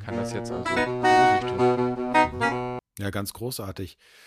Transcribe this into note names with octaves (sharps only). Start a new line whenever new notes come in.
A#2
A#2
B2
B2 E4
B3 D#4
B2
B2 D#4 F#4
B2
B2
B2
B2
B2
B2 B3 D#4
B2
A#3 C#4
B2